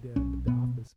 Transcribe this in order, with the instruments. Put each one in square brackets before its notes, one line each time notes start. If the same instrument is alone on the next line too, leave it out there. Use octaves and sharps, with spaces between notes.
[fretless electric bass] B1 C#4
B2 B3